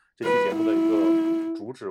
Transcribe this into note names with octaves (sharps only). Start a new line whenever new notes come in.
B4
E4